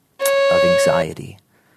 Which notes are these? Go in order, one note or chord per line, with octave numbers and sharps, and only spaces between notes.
C#5